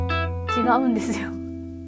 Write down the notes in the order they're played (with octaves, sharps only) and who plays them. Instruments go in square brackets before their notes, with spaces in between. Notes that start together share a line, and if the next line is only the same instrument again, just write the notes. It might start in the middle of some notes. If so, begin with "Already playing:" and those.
Already playing: [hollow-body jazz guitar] B3
[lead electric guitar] E4
A4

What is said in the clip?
違うんですよ。